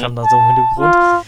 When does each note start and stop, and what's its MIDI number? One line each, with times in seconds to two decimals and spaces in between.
0.25 0.73 81
0.79 1.17 65